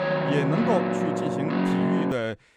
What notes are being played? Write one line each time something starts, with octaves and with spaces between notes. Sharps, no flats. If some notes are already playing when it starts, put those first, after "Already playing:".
Already playing: F2 D#3 F#3 C#5
A#2 F#3
F#2 C#3 F#3